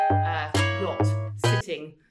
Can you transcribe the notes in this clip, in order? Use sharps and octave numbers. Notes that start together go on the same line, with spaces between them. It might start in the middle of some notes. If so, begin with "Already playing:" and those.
Already playing: G#4 D#5 G5
G2
G2 A#3 E4 A#4 C#5
G#2
A#2 G4 B4 D#5 G#5